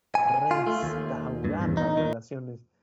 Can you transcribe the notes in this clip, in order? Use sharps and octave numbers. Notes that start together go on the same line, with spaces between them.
G#5
F4
A3
D#2
G2
E2
D#4
D#3